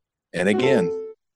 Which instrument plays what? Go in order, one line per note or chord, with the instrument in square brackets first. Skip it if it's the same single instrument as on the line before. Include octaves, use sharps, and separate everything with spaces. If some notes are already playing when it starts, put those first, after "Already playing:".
[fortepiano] F#4
C4
A4